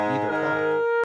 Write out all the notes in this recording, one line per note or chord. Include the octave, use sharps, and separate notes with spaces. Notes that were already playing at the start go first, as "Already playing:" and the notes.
Already playing: G#2 G#3
G#2 D#3 G#3 A#4